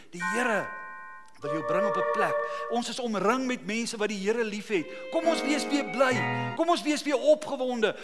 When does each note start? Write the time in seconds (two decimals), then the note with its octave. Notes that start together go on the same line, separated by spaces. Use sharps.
0.19 A5 C6 F#6 G6 A#6 D7
1.43 A#4 D5 C#6 D6
4.80 C5
5.23 A#3 D#4 G#4 F#5
6.11 B2 G#3 B3 F5 A#5 B6